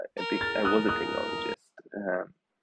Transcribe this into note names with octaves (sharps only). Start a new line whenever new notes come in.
A#4
F6 A6
D#6 F#6
D#6 F#6